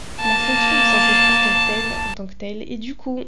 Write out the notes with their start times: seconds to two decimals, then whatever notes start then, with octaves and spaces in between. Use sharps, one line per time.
0.20 A#3 A5